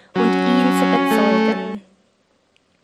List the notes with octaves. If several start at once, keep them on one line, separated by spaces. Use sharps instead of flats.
F#3 C#4
A3